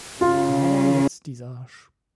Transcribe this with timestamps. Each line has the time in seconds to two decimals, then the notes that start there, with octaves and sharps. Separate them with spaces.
0.21 C#3 F4